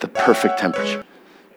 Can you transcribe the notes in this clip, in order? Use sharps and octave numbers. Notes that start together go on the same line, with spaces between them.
C#5 E5 F#5 G5 E6
G#3 B4 C#5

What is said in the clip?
the perfect temperature.